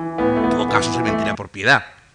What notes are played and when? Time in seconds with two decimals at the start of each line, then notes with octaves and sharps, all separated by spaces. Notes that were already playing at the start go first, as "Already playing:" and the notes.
Already playing: E3
0.18 A2 B3
0.36 A3
0.44 E3 B3
0.69 E3 B3
0.95 E3
1.08 A3